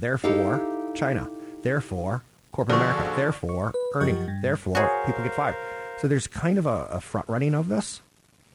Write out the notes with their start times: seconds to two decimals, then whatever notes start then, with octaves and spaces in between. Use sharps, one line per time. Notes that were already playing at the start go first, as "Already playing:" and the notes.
0.24 D#4 E4 G4 A4 F5
2.70 A#1 D3 F3 F#4 G#4 A4 D5 C#6
3.49 C#6
3.74 B4
4.00 F#2 F3 G4 A#4 D#5 C#6
4.28 G2
4.75 F#4 G#4 A#4 C5 C#5 F5